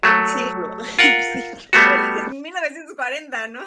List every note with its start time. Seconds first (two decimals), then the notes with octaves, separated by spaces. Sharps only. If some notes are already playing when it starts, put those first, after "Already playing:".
0.03 F#3 A3
0.99 F4 A#4 F#5
1.73 G3 A3 B3 F#4